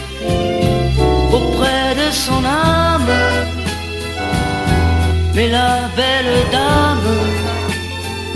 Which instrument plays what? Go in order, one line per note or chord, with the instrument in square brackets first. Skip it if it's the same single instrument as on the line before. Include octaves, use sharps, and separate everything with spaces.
[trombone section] F#2 A3 F4 C5
F#2 D3 E3 D#4 F#4 A4
G2 D#3 G3 B3 E4 F4
[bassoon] G2 [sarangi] B4
[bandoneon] G2 F#5
[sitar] D#3 G#3 D4
F#2 D3 G#3
G#4
B3 C#4 E4
G#2 A3 F#4